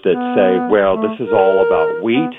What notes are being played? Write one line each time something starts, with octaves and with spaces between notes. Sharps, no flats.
B3
A3
A#4
B3